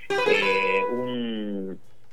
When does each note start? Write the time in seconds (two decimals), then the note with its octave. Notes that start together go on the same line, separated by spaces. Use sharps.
0.10 G4
0.18 B4
0.26 G#4
0.34 A4
0.42 B4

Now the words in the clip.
eh, un